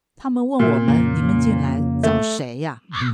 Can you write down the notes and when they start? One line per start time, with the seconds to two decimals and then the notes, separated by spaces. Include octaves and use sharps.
0.59 A#2 F#4 E5
0.88 F2 C#3 A#3
2.03 A3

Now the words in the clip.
他们问我们：“你们进来找谁呀？”